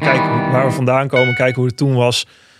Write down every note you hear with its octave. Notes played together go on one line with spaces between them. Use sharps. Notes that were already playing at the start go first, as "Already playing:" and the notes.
D#3 E3 G3 B3
F#5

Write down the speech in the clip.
Kijk hoe, waar we vandaan komen. Kijk hoe het toen was.